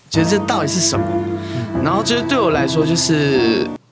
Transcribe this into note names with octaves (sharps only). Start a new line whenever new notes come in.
G2 E3 A3 D#4
E4
G2 E3 A3 F4
E4
F2 C3 E3
F2 C3 E3
F#3 A#3 D4 D#4 F#4